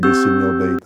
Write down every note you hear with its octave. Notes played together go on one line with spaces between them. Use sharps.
C4 G4 E6 G6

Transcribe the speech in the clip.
by si měl být,